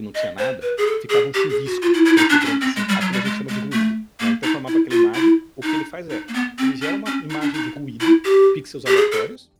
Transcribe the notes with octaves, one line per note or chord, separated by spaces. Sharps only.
D#5
C5
B4
G#4
A4
G#4
G4
G#4
F#4
F4
E4
E4
D#4
D4
D4
C#4
C4
G#3
G3
F#3
G3
G#3
G#3
A3
A#3
D#4
E4
F4
E4
D#4
D#4
A#3
B3
C4
C#4
C#4
D#4
D4
D#4
E4
G4
G4
G#4
A4